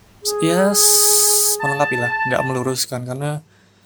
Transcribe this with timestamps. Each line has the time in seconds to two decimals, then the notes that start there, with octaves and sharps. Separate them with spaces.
0.23 G#4
1.60 A5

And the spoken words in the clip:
ya melengkapi lah nggak meluruskan karena